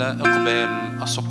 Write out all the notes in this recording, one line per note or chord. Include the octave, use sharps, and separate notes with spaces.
F4 E6 G6 D7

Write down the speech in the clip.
إقبال الصبح.